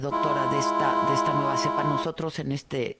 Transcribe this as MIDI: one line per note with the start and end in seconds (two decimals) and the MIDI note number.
0.11 2.03 56
0.11 2.03 64
0.11 2.03 65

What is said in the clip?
doctora, de esta de esta nueva cepa? Nosotros en este